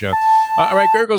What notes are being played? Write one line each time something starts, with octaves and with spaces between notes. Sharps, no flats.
A5